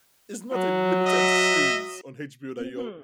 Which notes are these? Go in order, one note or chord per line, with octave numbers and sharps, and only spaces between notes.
F#3
D#5 E5